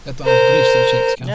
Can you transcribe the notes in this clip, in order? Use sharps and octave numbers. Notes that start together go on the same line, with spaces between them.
A#4 C5